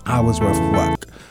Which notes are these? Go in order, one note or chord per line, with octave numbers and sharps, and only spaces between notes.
E2 A3 A4
C#3 E3 A3 A4
A3 A4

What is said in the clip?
hour's worth of work